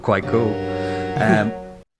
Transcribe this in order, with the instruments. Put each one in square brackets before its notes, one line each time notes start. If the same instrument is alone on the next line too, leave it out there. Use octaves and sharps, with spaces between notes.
[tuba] G2 [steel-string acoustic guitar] C#3 [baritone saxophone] F#3 [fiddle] C#4 A#4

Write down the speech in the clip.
quite cool." Um,